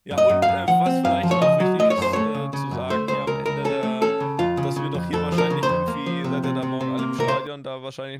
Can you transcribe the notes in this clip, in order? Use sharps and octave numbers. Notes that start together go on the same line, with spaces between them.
F#2
D#5
F#2
F5
F#2
F3 F#5
C4
F#2 F5
F3
C#5
C#3 D#5
F#3
A3 D#5
C#5
F#2 C5
A3 C#5
C#3
C#3
F#2
A3 C5
C#2 C5
C#2 A#4
C#2 A#4
C#4 A4
A3
C#4 A4
C#3
F2 F4
C#3
C#3
F2
F2 A4
F3
A#4
C#3
C5
F2
A#3
F3
C3
C3
C3
C3
A#3
C3 A#4
C5